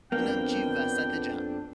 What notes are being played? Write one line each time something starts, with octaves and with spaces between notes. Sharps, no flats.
F2 A#3 B3 D4 G5